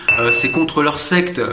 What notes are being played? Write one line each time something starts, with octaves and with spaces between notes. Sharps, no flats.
E7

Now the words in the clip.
Euh, c'est contre leur secte.